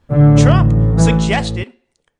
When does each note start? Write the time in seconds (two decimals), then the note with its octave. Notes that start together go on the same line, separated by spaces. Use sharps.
0.11 A1 A2 D3
0.97 E3